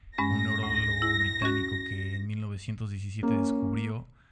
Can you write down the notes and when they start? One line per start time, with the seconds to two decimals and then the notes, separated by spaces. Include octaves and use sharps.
0.18 G2 G#3 C#4 A#6
0.63 D2 A2
1.02 E4
1.42 C#4 F#4
3.23 A#3 C#4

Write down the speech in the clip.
un neurólogo británico que en 1917 descubrió